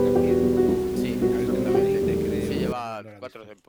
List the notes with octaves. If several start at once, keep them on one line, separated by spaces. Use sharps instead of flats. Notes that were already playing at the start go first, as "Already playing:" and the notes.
Already playing: E2 B2 G3 G4 B4 C5
E2 G4
F#4
B2 G3
F#4
C2
B2 G3 C4
C2 F#4
B2 G3 C4
F#4
E1 G4
E2 D#3 F#3 A3
E1
D#3 F#3 A3